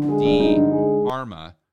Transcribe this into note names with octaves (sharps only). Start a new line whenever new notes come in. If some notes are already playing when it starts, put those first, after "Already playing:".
Already playing: D3
G#3
G2
D#4
D3
G#3